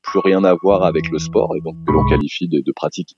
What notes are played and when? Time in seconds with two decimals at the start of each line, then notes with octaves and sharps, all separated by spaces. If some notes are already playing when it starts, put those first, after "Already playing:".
0.07 C#6
0.70 E2 E3
1.88 C2 G#2 C3 G#3 B5 C#6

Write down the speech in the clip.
plus rien à voir avec le sport et donc que l'on qualifie de, de pratiques